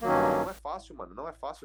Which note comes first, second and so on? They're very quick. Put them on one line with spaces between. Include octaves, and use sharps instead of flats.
A#3 F#3 D#3 C#4 G2